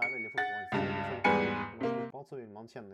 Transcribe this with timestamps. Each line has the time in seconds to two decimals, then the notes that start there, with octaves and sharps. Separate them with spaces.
0.02 C#7
0.38 F#5 A6
0.72 C#2 G2
1.24 E2 G#2 G3 B4 G#5 C#7
1.81 C3 A#3